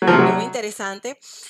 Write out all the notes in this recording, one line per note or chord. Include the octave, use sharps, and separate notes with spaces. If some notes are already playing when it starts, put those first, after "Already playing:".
F#3
F3
C3
F#3